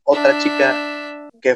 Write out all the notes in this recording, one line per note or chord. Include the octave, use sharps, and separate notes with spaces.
D4 E5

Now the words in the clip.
otra chica que